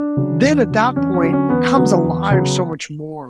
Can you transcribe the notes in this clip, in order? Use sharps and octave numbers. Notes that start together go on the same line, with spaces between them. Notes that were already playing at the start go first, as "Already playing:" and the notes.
Already playing: D4
C#3 F#3
E2
C#3 F#3
E2 C#4
C#4
D3 F#3
C#4
E2 B3
D3 F#3
E2
C#3 F#3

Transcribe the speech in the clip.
Then at that point, it comes alive so much more.